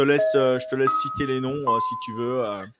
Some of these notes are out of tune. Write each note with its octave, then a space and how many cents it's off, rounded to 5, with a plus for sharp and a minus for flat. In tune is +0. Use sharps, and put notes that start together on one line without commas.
D#5 +35
D#6 +35
C6 -45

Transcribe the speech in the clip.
laisse, euh, je te laisse citer les noms euh, si tu veux.